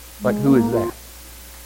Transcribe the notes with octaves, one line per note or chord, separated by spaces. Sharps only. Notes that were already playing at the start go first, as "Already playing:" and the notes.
G#3
A#3
F4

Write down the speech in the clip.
like, who is that?